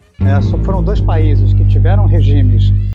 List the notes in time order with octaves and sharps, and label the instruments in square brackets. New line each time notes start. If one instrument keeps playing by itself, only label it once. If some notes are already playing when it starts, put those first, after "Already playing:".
[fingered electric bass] G2
A1
G1